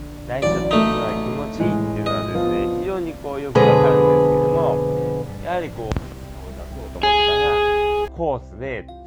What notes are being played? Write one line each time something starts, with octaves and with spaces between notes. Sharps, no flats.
A1 F#3 D5
A3 D#4
A2 E3 G#3
D#5
F3 B3 F4
F2 B2 D3 G#3 G#4 B4
G#4